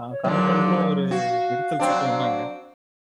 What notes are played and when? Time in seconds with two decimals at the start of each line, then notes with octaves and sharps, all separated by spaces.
0.11 C#5
0.24 D#2 A#2 D3 F#3
1.11 F#4 F5
1.79 F#3 C4 D4